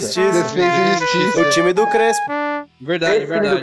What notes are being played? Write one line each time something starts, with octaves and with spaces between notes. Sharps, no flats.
A3
F4
B4
D5
G#5
D4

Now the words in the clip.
Justiça. Defesa e Justiça. O time do Crespo. Verdade, Esse time do verdade.